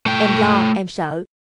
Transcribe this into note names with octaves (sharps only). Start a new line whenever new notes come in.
A3 G5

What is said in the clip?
Em lo, em sợ.